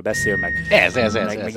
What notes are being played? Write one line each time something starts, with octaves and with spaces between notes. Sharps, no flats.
F#1 C#2 A#6
E3
F#2 G#3 A3 E6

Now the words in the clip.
beszél, meg ez, ez, ez, meg, ez, meg ez.